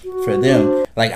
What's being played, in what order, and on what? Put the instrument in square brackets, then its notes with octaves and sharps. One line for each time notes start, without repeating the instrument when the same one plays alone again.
[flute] F#4
[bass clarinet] D4 [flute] C5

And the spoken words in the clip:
for them. Like